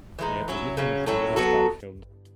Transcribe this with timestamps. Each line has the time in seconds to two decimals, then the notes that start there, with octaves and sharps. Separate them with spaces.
0.19 E3 G#3 D#4
0.48 F#3 C#4 E4
0.77 C#3 F#3 C#4
1.06 A2 F#3 C#4 E4
1.36 F#3 B3 F#4 A4